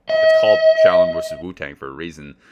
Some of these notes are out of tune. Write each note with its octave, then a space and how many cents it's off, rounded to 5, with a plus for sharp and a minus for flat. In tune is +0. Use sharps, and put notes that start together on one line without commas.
D#5 +45